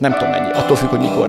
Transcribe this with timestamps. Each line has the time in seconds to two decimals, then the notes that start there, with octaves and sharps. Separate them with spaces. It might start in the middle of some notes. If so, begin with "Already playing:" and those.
0.09 D4 D5 E5 F#5
0.54 E3 C4
1.01 G2 D#3 E3